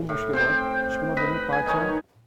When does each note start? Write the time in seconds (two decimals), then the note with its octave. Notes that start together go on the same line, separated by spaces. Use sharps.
0.09 A2
0.33 C4 C5 G5
1.17 B4 D#5 B5
1.52 G#5
1.66 D#3 D#4 C#5 G#5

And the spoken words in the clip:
mușchilor și când a venit pacea,